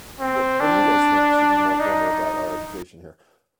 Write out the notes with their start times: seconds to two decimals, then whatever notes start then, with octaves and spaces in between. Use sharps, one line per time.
0.20 C4
0.60 D4
1.80 D#4